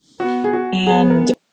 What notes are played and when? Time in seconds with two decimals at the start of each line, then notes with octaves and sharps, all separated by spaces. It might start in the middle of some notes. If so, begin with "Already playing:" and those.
0.20 B3 F#4
0.44 G#4
0.53 F#4
0.87 B3 G#4
1.10 A#4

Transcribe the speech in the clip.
And